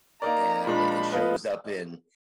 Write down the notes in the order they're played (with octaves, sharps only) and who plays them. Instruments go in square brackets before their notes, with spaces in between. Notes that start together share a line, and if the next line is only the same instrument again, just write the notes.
[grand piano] A#3 D#4 A#4 D5 [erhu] A#5
[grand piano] A#2 F3 G#3 D4 [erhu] B5
[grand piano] F3 B3 F4 B4 D#5